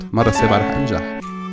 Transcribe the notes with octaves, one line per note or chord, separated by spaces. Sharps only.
C#4 C#5
A3 A5
F#5
C#4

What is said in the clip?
المرة السابعة رح أنجح.